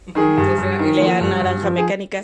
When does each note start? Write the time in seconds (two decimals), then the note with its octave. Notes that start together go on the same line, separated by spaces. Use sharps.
0.15 D#3 G#4
0.37 G2
0.58 G2
0.79 D#3
0.99 F3
1.21 G2
1.41 G2
1.62 F3
1.77 G#4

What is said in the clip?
Ujú. O sea, es Lea muy- Naranja Mecánica.